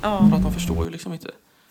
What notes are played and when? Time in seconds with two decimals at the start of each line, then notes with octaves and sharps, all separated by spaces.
0.20 D#3 G#3
0.33 G#1 F#3
0.47 F3
0.68 E2